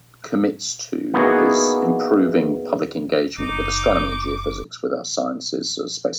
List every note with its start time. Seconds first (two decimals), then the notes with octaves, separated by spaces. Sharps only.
1.14 A#3 B3 D#4 E4 F#4 G#4
3.38 F#1 D#4 D6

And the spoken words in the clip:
commits to is improving public engagement with astronomy and geophysics, with our sciences, uh, space